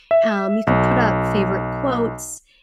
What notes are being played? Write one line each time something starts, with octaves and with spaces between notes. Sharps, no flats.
E5
B1